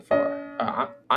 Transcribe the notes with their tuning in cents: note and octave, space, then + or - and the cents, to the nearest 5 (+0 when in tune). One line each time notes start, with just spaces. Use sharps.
C#4 +45 D#5 +15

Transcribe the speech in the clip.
far. Uh, I